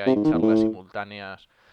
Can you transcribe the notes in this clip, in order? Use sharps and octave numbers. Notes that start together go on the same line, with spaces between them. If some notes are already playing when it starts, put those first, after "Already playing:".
C3
G#2
D#3
E2
A2